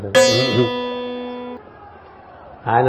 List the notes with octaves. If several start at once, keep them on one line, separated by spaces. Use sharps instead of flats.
B3 C5